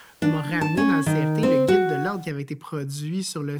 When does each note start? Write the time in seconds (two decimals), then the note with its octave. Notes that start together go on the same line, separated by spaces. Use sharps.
0.22 D4
0.61 A5
0.77 C#4
1.06 D#3
1.43 C4
1.68 F#4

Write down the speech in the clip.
m'a ramené dans le CRT le guide de l'ordre qui avait été produit sur le,